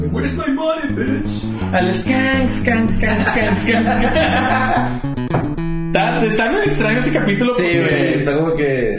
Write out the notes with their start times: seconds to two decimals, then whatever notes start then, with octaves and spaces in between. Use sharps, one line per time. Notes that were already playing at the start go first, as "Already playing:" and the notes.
Already playing: E2
0.89 G#2
1.07 G#2
1.25 G#2
1.43 A2
1.61 F#2
1.80 A2
2.06 G#2
2.33 F#2
2.47 G#2
2.61 F#2
2.74 G#2
2.88 F#2
3.41 G#2
3.49 F#2
3.57 G#2
4.17 E2
4.27 F#2
4.39 G#2
4.50 A2
4.76 B2
5.04 C#3
5.17 B2
5.30 E3
5.44 D3
5.58 E3
6.66 D3
7.73 C#3
7.91 C#3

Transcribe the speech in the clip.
De, Where's my money, bitch? Al skank, skank, skank, skank, skank. está, está medio extraño ese capítulo Sí, güey, está como que...